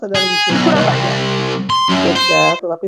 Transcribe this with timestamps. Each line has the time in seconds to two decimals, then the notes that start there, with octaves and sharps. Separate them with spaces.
0.15 G#4
0.51 B1
0.75 C2
1.70 C6
1.89 F#2
2.16 C5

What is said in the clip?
sedang di Jogja. Di Surabaya. Di Jogja, tetapi